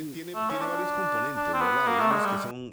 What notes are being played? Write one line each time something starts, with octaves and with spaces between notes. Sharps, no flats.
A3
C#4
D4
D4
C4
B3
A#3
A3
G#3
G3